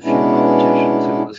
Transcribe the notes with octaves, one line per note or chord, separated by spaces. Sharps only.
B2 G#3 B3 C#4 D4 E4